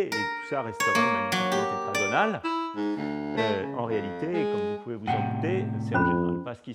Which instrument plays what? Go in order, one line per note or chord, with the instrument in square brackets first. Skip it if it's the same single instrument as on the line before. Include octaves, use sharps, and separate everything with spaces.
[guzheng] A#4
C#5
A#3
F#3
G4
D5
[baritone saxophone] E4
G#2
D2
A3
C#3
F2
G#3
[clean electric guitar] A2 C3 [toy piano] F#5 G5
[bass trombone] F2 [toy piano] C#4 C5 B5